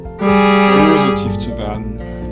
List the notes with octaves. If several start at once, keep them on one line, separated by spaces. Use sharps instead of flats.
G3 G#4